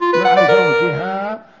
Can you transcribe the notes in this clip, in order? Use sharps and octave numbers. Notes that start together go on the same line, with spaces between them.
F4
B4
F#5
D5
A#4